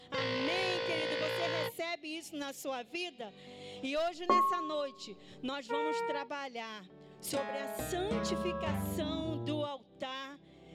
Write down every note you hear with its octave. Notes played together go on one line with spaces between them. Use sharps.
A#4 C5
G4
A#4
G#3 A3
B1 D#3
D2 F3 G#3 A3 E4 C#5
G2 G3
C#4
A#2